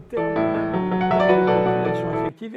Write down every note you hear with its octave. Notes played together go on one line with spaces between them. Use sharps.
E3 A4 D5
A2 E4
A2
F#3
F#3
F#5
F#3 E5
D5
F#3 F#4 B4
B2 A4 D5
B2 D5 F#5
E3 A4 D5
E3
E4 A4